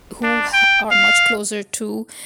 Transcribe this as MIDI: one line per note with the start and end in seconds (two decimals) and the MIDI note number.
0.23 0.47 62
0.53 0.80 79
0.91 1.32 77